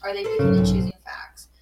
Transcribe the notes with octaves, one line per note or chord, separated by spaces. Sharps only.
A4 A#4 C5
F1 A#1 G#2 C#3 F#3
B1 C4